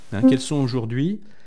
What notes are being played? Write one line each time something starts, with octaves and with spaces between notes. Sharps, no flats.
C4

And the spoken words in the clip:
Hein. quelles sont aujourd'hui